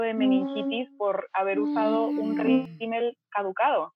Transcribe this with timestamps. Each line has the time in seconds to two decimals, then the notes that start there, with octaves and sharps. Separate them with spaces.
0.17 C4
0.40 C#4
1.53 D4
2.44 C4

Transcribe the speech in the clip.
de meningitis por haber usado un rímel caducado.